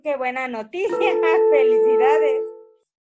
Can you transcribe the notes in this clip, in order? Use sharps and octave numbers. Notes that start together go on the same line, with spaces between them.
F4 A4 B4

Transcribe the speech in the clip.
¡Qué buena noticia! ¡Felicidades!